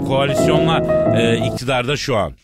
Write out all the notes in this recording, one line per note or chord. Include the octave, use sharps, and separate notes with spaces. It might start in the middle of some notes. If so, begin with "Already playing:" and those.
Already playing: G#1 F#2 C#3 E3
D#5
E1 D2 C#3 E3 E5
E5
D#5
D#5
A#1 A2 E3 E5
E5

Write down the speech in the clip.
Koalisyonla e, iktidarda şu an.